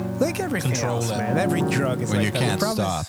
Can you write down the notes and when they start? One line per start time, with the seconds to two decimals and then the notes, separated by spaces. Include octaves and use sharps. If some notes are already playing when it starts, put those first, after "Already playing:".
Already playing: F#2 A#2
1.11 G#2
1.28 F#2 A#2
1.44 C#3 F3
1.60 D#3 F#3
2.41 D#3 F#3